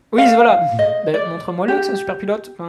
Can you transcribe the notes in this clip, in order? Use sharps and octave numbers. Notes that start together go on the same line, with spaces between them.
F5
D#5
D5
G4